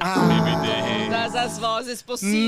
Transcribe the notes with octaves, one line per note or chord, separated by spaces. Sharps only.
F#2 E3 A3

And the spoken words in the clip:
Ah, Evidência. Todas as vozes possíveis.